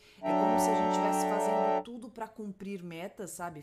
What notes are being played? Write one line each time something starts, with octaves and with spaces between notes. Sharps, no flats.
F#3 D4 A4 E5 G5 A#5